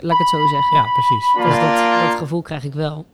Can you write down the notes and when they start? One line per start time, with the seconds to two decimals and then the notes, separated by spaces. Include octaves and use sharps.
0.11 B5
1.36 A#3 D4 F4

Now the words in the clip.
laat ik het zo zeggen. Ja, precies. Dat, Ja. dat, dat gevoel krijg ik wel.